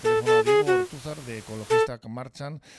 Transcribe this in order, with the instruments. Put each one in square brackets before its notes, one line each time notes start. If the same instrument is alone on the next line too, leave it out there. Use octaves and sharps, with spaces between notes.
[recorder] A4
A4
G#4
F#4
A4